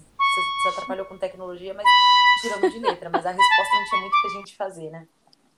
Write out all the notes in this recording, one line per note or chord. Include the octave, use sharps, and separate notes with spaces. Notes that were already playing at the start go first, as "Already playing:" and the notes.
C#6
B5
B5
A5
B5
C#6
D6